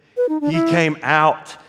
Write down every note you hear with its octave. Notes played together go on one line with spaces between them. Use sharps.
B4
D#4
D4
E4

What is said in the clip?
He came out.